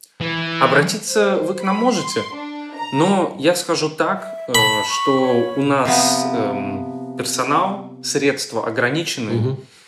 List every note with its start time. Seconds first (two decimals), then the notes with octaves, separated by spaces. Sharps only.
0.21 E3
1.10 C5
1.61 B5
1.93 C6
2.35 D4
2.76 A#5
4.17 E5
4.55 A5 B5
4.89 C#6
5.21 C#5
5.85 C3 F3 B3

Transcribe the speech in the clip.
Обратиться вы к нам можете, но я скажу так, э, что у нас эм, персонал, средства ограничены, угу.